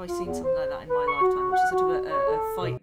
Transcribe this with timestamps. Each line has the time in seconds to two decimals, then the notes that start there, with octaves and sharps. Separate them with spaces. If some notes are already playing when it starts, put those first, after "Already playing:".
0.07 F4
0.24 E2
0.44 C5
0.88 B4
1.08 C#6
1.21 F#4
1.52 F#5
1.71 F#4
2.10 C#5
2.28 A4
2.61 B2